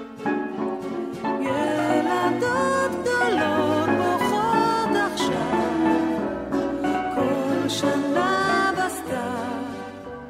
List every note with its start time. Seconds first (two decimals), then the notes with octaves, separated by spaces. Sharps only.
0.25 G#3 D4 F#4 G#5
0.58 A3 C#4 F#4
0.91 A3 F4
1.24 A3 C#4 F#4 A5
1.46 B5
1.57 A3 A5
1.60 F4
1.68 G#5
1.79 F5
1.90 B3 D4 F4 F#5
2.06 A5
2.22 B3 D4 F4 A5
2.55 B3 F#4 A5
2.88 A3 F4
3.21 B3 F#4 F#5
3.38 G#5
3.55 B3 D4 F#4
3.87 A3 C#4 F4 G#5
4.20 G#3 B3 F#4 B5
4.53 G#3 D4 F4 A5
4.86 G#3 D4 F4 A5
5.20 A3 C#4 F#4 B5
5.52 A3 F4 A5
5.85 G#3 B3 D4 A5
6.18 G#3 C#4 F#4
6.51 A3 C#4 F#4
6.83 G#3 D4 F#4 F#5
6.95 F#5
7.05 F#5
7.16 B3 F#4 B4
7.50 G#3 D4 F4
7.83 G#3 C#4 F#4 C#5
8.16 B3 F#4 D5
8.33 D5
8.49 A3 F4 F5